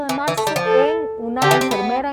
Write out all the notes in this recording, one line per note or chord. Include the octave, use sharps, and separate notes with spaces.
E3
E3
A3
G3
F3
A4
D3 G4
E3
C4
B3